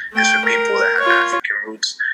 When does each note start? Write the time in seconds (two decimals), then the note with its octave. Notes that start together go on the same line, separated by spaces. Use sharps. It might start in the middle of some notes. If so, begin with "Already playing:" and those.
0.13 A3 G5
0.45 A#4
1.00 F4 C#5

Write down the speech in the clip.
It's for people that have African roots.